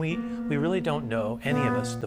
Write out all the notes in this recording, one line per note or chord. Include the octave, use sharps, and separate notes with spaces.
A#3 B3
A#2 B3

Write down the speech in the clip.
we, we really don't know, any of us, the